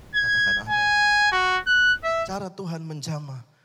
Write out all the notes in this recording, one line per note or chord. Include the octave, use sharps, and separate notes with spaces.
G#6
G#5
F#4
F#6
E5